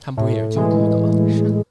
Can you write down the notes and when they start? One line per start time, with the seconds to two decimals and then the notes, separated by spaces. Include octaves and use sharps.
0.17 A2
0.56 E3 G#3